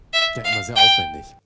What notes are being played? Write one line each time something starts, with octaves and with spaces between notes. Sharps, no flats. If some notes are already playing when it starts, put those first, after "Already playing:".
E5
F5
G5